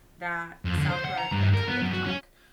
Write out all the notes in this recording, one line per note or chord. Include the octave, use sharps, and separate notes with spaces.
F2
D3
C5
F#5
A#5
G2
A#4
B3
F#2
F#4
C#4